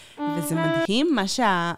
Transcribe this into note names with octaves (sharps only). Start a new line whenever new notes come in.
D4
E4